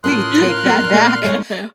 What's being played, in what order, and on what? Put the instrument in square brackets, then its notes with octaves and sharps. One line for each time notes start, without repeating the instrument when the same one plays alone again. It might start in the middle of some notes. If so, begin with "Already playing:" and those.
[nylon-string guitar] A2 C#4 F4 [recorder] A#4 [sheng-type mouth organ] C6 F#6 [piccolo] D#6
[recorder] A#4 [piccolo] F5
[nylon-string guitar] A#2 D4
[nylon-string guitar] G#3 A3 D#4 [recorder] C#5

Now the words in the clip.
We take that back.